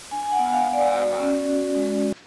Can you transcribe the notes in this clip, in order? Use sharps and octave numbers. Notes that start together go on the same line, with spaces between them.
D4 G#5
G#5
F#5
B3
F5
B3
D5
F#4
C#4
F#4
G#3